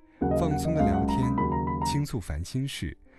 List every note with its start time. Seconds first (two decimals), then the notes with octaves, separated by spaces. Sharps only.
0.21 D#2 C#3 F#3 F#5
0.31 D#5
0.36 F5
0.51 F#5
0.65 D#5
0.75 D#5
0.79 C#2 C#3 F#3 F5
0.93 F#5
1.09 A#5
1.23 B5
1.37 D#2 C#3 F#3 B5
1.52 A#5
1.67 B5
1.82 A#5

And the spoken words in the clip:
放松的聊天，倾诉烦心事，